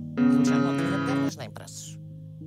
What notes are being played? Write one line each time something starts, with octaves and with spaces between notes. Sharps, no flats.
C#3 B3
C#3
E3
C#3